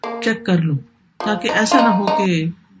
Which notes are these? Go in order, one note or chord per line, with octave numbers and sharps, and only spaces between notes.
A#3
F3
D#4
F4
D#4
D#4